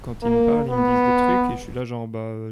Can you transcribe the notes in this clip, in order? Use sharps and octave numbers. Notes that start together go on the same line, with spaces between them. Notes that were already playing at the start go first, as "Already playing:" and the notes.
A#3
B3